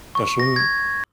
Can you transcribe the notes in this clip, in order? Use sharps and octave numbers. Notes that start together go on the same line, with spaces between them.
C#6
A#6
G#6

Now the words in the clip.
da schon